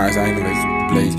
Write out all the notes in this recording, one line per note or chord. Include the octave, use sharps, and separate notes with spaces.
E4 G4
E4
F#4 G#4